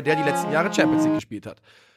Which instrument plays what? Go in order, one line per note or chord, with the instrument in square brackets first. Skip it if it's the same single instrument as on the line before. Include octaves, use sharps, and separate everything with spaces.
[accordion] C#4
F3
G#3
F3
[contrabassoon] D#3 [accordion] F3
[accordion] G#3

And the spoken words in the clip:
der die letzten Jahre Champions League gespielt hat.